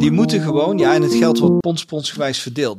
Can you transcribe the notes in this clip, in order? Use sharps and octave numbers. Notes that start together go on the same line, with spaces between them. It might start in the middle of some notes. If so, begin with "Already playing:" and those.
Already playing: A#3
D#3
D#4
F4
A#3
F3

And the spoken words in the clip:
Die moeten gewoon, ja, en het geld wordt ponsponsgewijs verdeeld.